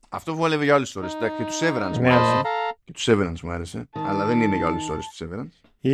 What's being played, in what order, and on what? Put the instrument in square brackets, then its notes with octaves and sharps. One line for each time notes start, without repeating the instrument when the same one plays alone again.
[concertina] D#4
C5 D#5 A5 B5
A4 F5 A#5
[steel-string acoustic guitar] D#3 [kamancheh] A5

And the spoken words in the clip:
Αυτό βόλευε για όλε τι ώρε. Και τους Severance μου ναι, άρεσε. Ναι. Και τους Severance μου άρεσε. Αλλά δεν είναι για όλε τι ώρε τους Severance.